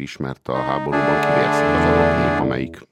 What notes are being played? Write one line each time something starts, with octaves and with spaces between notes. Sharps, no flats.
D#4
D3 A3 D4 G#4
E2